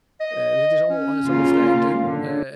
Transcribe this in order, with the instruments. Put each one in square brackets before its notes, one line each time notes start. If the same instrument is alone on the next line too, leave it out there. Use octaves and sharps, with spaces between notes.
[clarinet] D#5
C#4
[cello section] C#3 A#3 F4
D3